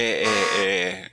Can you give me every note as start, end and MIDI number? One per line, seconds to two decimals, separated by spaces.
0.25 0.61 58
0.25 0.61 59
0.25 0.61 73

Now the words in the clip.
é, é,